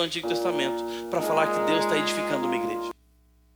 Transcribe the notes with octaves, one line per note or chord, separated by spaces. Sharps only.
A#2
G#3 D#4 A#4
F4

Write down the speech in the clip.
Antigo Testamento para falar que Deus está edificando uma igreja.